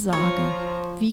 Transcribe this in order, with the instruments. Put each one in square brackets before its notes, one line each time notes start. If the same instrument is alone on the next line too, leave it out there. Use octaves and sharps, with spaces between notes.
[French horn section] F3 [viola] F4 A#5 [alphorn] C5 [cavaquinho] C#5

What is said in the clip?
sage? Wie